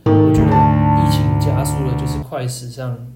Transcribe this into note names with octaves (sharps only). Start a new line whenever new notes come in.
G#2 D#3 A3
D2
A5